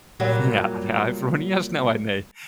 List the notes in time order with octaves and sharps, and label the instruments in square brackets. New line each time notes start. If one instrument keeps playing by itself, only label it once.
[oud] A#2 F#3 G3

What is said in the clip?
Ja, hij verloor niet aan snelheid, nee.